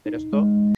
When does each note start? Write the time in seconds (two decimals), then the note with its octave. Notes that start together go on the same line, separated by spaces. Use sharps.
0.06 D#4
0.33 G#3